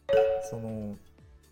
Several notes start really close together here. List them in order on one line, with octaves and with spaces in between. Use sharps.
C#5 A4 F#5